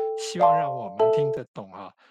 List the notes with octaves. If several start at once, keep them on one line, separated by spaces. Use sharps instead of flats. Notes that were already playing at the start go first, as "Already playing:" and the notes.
Already playing: A4 G5
D5 F5 A5 C6
A4 E5 A5